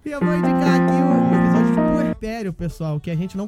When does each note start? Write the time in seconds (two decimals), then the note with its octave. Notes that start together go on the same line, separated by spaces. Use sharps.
0.21 F3
0.43 C4
0.66 F3
0.87 C4
1.10 A#2
1.32 F3
1.55 A#3
1.77 D#4